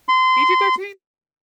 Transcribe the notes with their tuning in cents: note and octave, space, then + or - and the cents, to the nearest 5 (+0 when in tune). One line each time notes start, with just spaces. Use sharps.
C6 -25